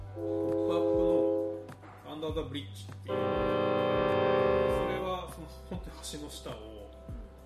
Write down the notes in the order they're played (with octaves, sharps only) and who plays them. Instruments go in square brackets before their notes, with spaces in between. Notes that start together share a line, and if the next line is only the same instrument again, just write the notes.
[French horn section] E4 G#4 C5
[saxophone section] G#2 B2 D#3 G3 G4 C5